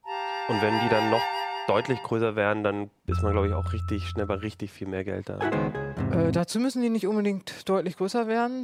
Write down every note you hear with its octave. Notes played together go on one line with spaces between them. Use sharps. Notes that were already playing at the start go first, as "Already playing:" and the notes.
G4 F5 A5 A#5
F2 E6
E4 F#4 A4 G#5
C#2 D#3 G#3 B3 C5
C#2 G#4
E2 G#2 C3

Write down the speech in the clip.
Und wenn die dann noch deutlich größer werden, dann ist man, glaube ich, auch richtig schnell bei richtig viel mehr Geld da. Äh, dazu müssen die nicht unbedingt deutlich größer werden.